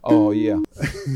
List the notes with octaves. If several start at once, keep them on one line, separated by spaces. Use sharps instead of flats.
D#4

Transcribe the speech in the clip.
Oh, yeah.